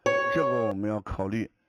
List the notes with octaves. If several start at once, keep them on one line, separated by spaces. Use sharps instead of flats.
C#5